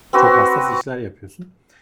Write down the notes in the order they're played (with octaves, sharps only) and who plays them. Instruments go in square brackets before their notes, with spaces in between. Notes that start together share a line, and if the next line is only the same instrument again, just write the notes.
[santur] C4 F#4 B4